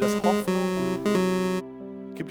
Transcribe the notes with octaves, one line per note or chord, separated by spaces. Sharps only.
G#3
G#3
F#3
G#3
F#3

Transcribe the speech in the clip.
das Hoffnung? Gibt